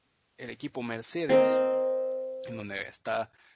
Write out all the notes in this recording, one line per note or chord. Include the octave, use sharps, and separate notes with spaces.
C4 A#4 D#5